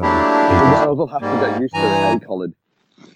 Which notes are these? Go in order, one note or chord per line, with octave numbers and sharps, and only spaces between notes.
F#3 A3 A#3 D4 E4 G4
G#2 G3 A#3
G2 E3 G#5 A#5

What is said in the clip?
um, The world will have to get used to it, eh, Colin?